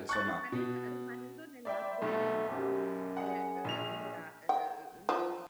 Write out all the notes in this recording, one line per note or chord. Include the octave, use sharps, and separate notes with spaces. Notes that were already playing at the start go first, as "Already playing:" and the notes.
C#6 F#6 A6
B2
C5 D5 E5 G5 B5
B1 A3 C4 F#4
F#2 C4 G4
G#4 F#5
A#1 F7
G5
F3